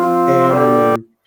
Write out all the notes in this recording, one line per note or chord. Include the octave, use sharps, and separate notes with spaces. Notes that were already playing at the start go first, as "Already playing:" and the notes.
Already playing: F3 C4 F4
G2 D3 G3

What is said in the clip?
em,